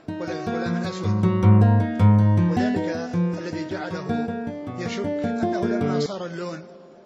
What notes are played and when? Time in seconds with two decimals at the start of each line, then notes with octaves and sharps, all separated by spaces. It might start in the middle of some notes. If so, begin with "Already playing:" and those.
0.08 D#4
0.27 F#4
0.46 A#3
0.66 F3
0.84 F#3
1.03 G#2
1.23 F#3
1.43 G#2
1.61 A#3
1.80 D#4
1.99 G#2
2.18 D#4
2.37 F3
2.57 B3
2.76 D#4
2.94 B3
3.13 F3
3.33 D#4
3.53 D#4
3.71 D#4
3.90 F#3
4.09 A#3
4.28 A#3
4.47 D4
4.67 B2
4.85 A#3
5.04 D4
5.24 A#3
5.42 F4
5.62 A#3
5.81 D3